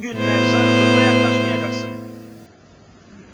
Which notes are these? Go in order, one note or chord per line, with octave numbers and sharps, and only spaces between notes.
A2 B3 C5